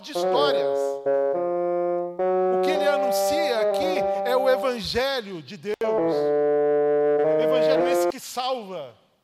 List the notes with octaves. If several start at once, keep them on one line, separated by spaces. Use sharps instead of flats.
F3
F#3
D3
C#3
C#3
F3
F#3
G3
G#3
G3
F#3
G3
G3
A3
E3
D3
D3
D#3
E3
F3